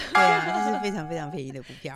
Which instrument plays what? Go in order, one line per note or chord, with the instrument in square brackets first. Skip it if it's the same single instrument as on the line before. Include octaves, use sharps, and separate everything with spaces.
[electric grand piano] F#5 G#5 D6 F6 G#6 C7